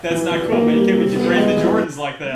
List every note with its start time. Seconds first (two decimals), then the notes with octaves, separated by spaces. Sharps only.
0.11 E3
0.31 E3
0.52 A#3
0.73 G3
0.94 C3
1.16 B3
1.36 G#3
1.57 E3